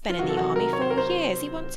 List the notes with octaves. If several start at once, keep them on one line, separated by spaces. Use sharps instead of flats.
F4
C3 D#3 F#3 F#4
A4
F#4
A#4
C#5
C5
A#4
C5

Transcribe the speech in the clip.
been in the army four years. He wants